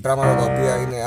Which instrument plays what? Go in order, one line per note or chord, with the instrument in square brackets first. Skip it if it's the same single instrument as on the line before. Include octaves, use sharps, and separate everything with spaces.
[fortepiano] C2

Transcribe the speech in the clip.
πράγματα τα οποία είναι